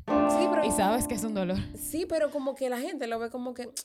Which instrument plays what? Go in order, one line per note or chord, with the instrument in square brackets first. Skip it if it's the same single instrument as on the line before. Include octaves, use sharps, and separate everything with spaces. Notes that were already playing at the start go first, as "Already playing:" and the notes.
[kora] A3 C4 D4 F4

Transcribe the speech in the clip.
Sí, pero... Y sabes que es un dolor. Sí, pero como que la gente lo ve como que,